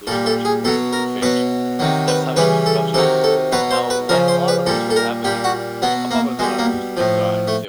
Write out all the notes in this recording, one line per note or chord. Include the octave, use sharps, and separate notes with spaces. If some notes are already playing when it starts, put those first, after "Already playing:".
A#2 G3 A4
A4
G#4
B2 F#3 A4
A#4
B2 F#3 B4
C3 D#3 F#3
B4
C#3 E3 G3 B4
A4
C3 D#3 F#3 A4
A4
B2 F#3 B4
C5
B4
C#3 F3 A#4
C5
B4
A#2 G3 A4
A4
A#4
A#2 G3 G4
F#4
B2 F#3 B3
A#3
B2 G3 G#3
A#3
A2 F3
A3